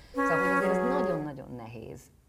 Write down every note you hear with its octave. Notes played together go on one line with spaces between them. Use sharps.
C#4 B4
F#3 G#4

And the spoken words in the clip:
Szóval, hogy azért ez nagyon-nagyon nehéz